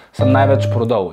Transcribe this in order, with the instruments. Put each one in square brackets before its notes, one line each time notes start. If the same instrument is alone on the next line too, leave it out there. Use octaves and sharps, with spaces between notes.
[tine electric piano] G#2 D5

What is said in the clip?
sem največ prodal.